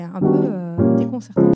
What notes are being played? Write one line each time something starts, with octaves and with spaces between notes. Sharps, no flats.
D#3 G3 B3 D4 F#4
A#2 G3 A#3 C#4
C#3 F3 G#3